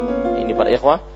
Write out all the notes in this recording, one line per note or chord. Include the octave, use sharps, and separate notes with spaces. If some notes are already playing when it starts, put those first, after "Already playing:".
Already playing: A#3 B3
C#4
F4
F4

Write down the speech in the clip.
Ini para ikhwah.